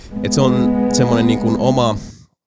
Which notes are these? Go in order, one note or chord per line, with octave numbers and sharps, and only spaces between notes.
G#3 B3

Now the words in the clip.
että se on semmoinen niinku oma